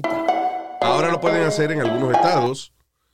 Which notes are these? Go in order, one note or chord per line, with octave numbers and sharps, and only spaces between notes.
E4
F#5
F#3 F4
G#3
E4
F3 G#5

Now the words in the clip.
está. Ahora lo pueden hacer en algunos estados,